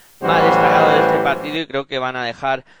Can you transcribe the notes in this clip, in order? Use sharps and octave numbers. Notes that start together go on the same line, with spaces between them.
A1 E3 F#3 G3 F#4 C5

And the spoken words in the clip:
más destacados de este partido y creo que van a dejar